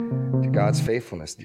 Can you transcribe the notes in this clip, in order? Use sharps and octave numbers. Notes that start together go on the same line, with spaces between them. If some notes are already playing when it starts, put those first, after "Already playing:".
Already playing: A#3
C3
C3
D#3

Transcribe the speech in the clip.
to God's faithfulness.